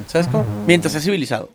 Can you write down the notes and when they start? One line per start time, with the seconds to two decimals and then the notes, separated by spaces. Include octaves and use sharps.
0.20 F3
0.27 B2
0.33 D#3
0.40 A#2
0.47 G#2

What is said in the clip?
¿Sabes cómo? Mientras sea civilizado.